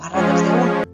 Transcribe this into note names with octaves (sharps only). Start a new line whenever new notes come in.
F3 G#3 C#4